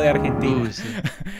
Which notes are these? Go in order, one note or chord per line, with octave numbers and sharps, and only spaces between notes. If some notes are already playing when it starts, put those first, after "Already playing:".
Already playing: D#2 D#3
C#2 C#3
A#1 A#2
A#2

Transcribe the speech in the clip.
de Argentina.